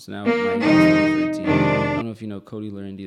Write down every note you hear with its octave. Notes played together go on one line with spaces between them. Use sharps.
A#3
F2 C3 D#3 G#3 D#4
F2 C3 D#3 G#3 D4